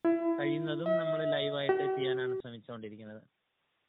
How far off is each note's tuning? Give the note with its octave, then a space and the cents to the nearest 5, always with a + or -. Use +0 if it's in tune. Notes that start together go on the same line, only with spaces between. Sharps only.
E4 +25
E5 -40
G4 -45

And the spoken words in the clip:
കഴിയുന്നതും നമ്മൾ ലൈവായിട്ട് ചെയ്യാനാണ് ശ്രമിച്ചുകൊണ്ടിരിക്കുന്നത്.